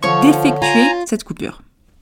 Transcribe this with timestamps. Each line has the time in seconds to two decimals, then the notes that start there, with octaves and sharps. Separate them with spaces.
0.03 D3 F3 C#5 C#6
0.62 F4 G#5 A#5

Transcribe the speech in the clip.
d'effectuer cette coupure.